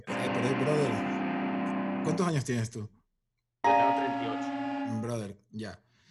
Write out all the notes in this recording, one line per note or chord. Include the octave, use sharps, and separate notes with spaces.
G3 C4 D4 F4
C#4 D4 G#4 D5 F5 A#5 D#7